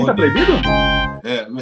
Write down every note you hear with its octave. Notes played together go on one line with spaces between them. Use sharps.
G#2 A#4
G1 F3 C4
C#2 C5 D#5 G5 G#5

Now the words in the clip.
está proibido? é,